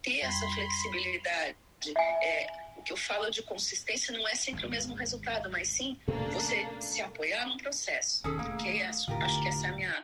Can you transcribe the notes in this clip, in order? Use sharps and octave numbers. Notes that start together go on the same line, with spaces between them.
F2 G3 B5 C6 G#6
E5 G#5
G#1 D2 G#3
B2 A3 A#3 C#4 D4 A4
E1 D#3 C#4 G#4 A4
A3 A#3
E1 A2 D3 F4 G4 A#4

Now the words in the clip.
ter essa flexibilidade. É, o que eu falo de consistência não é sempre o mesmo resultado, mas sim você se apoiar num processo. Ok? Acho, acho que essa é a minha